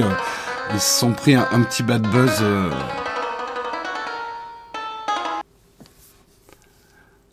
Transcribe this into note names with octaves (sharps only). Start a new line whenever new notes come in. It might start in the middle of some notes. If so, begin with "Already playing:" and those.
B3
C4
A#3
A3
B3
C4
C#4
C4
F4
E4
D#4
D4
C#4
C4
C#4
B3
A3
B3
A#3
B3
C4
B3
A#3
E4
F#4
A4
A#4
A4
G#4
F4
E4